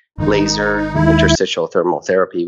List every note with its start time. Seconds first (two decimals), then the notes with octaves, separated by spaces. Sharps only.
0.18 G#1 G#2 D#3 D#4
0.37 D#4
0.56 D#4
0.75 D#4
0.95 D#2 D#3 G#3 E4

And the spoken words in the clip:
laser interstitial thermal therapy.